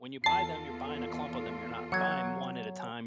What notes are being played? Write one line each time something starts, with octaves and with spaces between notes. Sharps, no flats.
E2 F4 A4 A5 C7
F#3 F#5 G#6